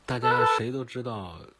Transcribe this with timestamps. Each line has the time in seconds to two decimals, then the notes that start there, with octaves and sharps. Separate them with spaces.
0.23 A4
0.31 B4
0.39 A4